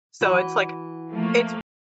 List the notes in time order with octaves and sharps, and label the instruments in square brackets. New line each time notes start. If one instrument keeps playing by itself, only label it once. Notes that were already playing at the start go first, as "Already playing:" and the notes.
[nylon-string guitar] E3 F#4
[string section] F3 A3 A#3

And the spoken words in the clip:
So it's like it